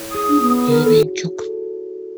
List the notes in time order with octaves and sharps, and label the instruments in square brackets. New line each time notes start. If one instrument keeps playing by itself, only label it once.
[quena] D#6
[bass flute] D4
B3
[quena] A#4
A4